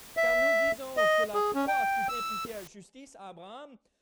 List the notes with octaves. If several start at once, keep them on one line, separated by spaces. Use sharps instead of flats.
E5
D#5
G#4
C#4
G5
E6